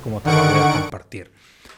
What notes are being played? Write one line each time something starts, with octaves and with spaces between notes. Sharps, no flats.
D3 D#3 F#5 C#6 D7